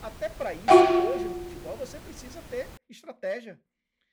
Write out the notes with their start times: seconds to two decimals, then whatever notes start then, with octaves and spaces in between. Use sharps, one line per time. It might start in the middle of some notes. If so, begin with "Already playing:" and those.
0.68 F4 F#4 E5 F#5 G5